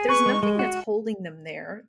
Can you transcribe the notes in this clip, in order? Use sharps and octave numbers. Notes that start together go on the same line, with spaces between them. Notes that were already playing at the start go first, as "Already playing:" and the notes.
Already playing: G#4
B4 C#6
G#3
G#3
F#4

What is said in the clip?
There's nothing that's holding them there.